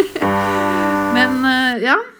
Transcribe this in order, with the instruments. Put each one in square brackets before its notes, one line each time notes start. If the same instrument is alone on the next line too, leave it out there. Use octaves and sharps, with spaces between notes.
[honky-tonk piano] G2 [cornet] D4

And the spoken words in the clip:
Men uh, ja,